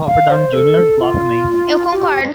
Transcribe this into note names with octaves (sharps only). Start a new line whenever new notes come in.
F5
C5
A4
F4
G4